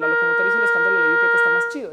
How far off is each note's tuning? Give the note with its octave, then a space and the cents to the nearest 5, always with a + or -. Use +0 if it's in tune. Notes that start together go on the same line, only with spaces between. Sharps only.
A#4 +15